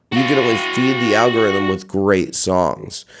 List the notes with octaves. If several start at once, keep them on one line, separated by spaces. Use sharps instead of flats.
F#4 F5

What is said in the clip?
You can only feed the algorithm with great songs.